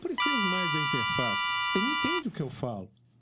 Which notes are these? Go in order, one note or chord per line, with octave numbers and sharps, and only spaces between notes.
B5 D6 F6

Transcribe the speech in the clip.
preciso mais da interface. Ele entende o que eu falo,